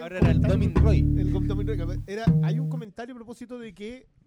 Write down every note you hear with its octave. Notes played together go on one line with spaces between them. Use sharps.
D1 E2
D1 D4
D#3